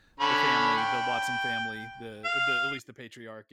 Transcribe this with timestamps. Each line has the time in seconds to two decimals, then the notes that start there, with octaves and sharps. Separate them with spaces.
0.20 D3 C#4 B5
0.77 G5
2.25 F5